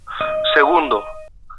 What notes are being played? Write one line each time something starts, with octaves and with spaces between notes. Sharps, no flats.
D#5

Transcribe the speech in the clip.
Segundo,